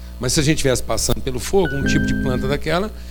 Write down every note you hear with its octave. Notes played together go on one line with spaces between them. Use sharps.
F#6
G1 G#3 C4 G6